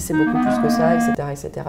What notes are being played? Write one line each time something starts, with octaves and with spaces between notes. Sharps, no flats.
D#4
A#3
B3
G#3
A#3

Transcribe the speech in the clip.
c'est beaucoup plus que ça, etc., etc.